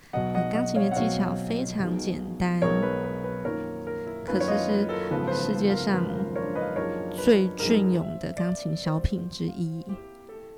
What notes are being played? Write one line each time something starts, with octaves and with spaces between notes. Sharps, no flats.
B1 B2 F#3 D#5 F#5
D#5 F#5
D#5 F#5
C#5 F5
F#5
B1 B2 F#3 C#5 F5
B1 B2 G#3 D#4
B1 B2 G#3 D#4 A#4 C#5
B4
B4
B4
F#2 D#3 A#3 C#4 F4 A#4 C#5
A#4
F#2 D#3 A#3 C#4 F4 B4
C#5
B4 D#5
B4
A#4
G#1 F#2 C#3 F3 B3 B4
B4
B4
A#4
G#1 F#2 C#3 F3 B3 B4
A#4
A#4 C#5
B4 D#5
F#2 F3 G#3 D#4 A#4 C#5
B4
F#2 F3 G#3 D#4 A#4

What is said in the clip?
嗯、钢琴的技巧非常简单，可是是世界上最隽永的钢琴小品之一。